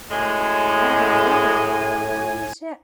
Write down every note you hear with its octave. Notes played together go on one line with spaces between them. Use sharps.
F#2 A2 G#3 G#5